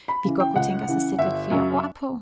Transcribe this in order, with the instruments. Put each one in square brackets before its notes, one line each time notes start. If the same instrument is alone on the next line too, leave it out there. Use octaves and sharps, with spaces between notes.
[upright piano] B5
C#3 E3
G5
C#2 F#5
C#3 E3
G1 E5
F#2 C#3 F#3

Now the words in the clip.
vi godt kunne tænke os at sætte lidt flere ord på.